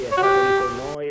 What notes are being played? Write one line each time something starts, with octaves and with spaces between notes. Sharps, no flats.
C#5
F#4
G4